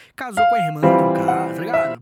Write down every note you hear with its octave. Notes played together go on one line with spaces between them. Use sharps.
F5
E3 G3 C4 F4
F#5
E5